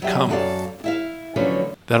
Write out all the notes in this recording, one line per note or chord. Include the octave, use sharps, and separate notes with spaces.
F#3 G3 E5 G5
F#2 F#3 A4 D5 F5 A5
E4 E5 F5
D3 F3 F#3 A3 C#4 B4